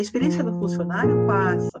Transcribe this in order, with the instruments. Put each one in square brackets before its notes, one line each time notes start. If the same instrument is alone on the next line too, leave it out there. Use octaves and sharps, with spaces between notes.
[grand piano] F3
F3
A#2 G#4
F3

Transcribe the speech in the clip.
experiência do funcionário passa